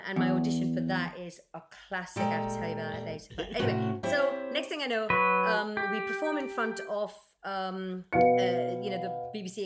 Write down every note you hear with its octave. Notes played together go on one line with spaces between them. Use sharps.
E2
A#2 G3 G#3 A4 G5 A#5
A2 C3 C#4 F#4
C4 E4 G4 C5 C#5 E5
F#3 B4
G4
B2 F5 C#7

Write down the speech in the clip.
and my audition for that is a classic. I have to tell you about that later. But anyway, so next thing I know, um, we perform in front of um, uh, you know the BBC